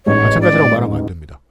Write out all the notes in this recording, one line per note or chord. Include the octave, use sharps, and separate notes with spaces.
A1 G#2 G#3 C#5
D5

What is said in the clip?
마찬가지라고 말하면 안 됩니다.